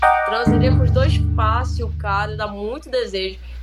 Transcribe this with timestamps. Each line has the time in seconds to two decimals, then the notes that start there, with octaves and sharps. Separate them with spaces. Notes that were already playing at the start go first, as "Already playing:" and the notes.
0.02 D#5 F#5 G5 A#5 D6
0.46 D#2 G#2 D3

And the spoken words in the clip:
Transaria com os dois fácil, cara, dá muito desejo.